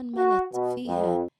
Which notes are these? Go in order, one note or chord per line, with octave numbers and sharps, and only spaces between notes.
F#4
B2
F2